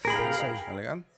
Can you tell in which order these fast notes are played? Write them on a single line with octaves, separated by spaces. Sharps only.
A#4 G#4 B5 G5 F5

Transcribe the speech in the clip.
É isso aí. Tá ligado?